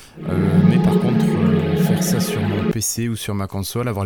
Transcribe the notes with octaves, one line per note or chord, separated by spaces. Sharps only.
D#3 F3 F#3 A3 G#4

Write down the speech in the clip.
Euh, mais par contre, euh, faire ça sur mon PC ou sur ma console, avoir